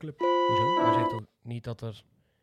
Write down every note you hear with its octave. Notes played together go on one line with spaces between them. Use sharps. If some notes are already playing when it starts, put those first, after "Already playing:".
F4 C5 B5
B3 D4 E4